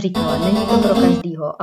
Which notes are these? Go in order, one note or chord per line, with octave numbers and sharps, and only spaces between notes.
A3 B3
A3 B3
A3 B3
G3 A3
G#3 A#3
A3 B3
A#3 C4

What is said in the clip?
říkala, není to pro každýho